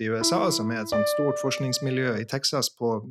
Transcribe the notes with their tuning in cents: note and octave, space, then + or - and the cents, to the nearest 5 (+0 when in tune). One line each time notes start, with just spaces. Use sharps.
E4 +10
D5 +10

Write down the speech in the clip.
i USA, som er et sånt stort forskningsmiljø i Texas på